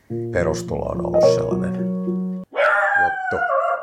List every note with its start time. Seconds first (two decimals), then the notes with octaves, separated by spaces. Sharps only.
0.10 A#2
0.38 F3
0.66 A#2
0.94 F3
1.14 D#5
1.23 B2 A#4 C#5
1.51 F#3
1.79 F#3
2.07 F#3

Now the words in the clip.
perustulo on ollut sellainen juttu.